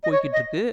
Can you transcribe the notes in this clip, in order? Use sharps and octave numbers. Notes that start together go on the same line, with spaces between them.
D#5
C#5
D#5